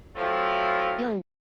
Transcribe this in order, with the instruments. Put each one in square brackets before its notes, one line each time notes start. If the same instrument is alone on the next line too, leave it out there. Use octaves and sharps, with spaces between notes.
[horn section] F3 F#3 A3 C4 E4 F4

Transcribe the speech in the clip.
4.